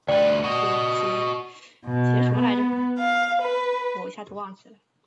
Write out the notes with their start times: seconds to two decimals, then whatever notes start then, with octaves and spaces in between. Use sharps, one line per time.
0.08 D2 B4 D5 G5
0.44 F#4 D#5
1.84 B2
2.35 B3
2.97 F5
3.41 B4